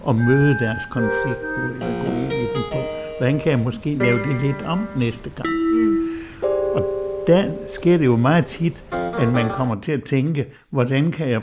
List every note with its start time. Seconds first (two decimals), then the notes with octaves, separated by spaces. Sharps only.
0.19 G#5 G6
0.96 G4 A#4 C5 G6
1.41 D#4 G6
1.81 A#1
2.06 C2
2.30 A#4
2.55 G#4
2.71 D#3
4.00 G3 C7
5.45 E4
6.42 G4 G#4 C5 D5
8.92 F2 F3 F4
9.13 A3 A#3
9.34 A2 D4 E4 A5
9.50 G3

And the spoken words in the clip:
at møde deres konflikt på, eller gå ind i den på? Hvordan kan jeg måske lave det lidt om næste gang? Mm. Og der sker det jo meget tit, at man kommer til at tænke, hvordan kan jeg